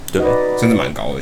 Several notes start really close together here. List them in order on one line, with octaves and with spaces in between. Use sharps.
F#4 D#4 D#5 B4 D5